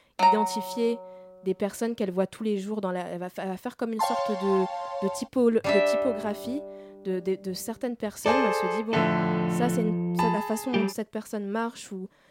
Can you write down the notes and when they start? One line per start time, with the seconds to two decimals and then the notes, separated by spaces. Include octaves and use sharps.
0.19 F#3 A#5
3.99 C#5 F5 G5 A5 C6
5.64 G3 D4 E5
8.26 G#4 A4 C5 D5
8.93 A2 D3 F3 A4 E5
10.19 G#4 A5 B5
10.74 F#3 G3 G4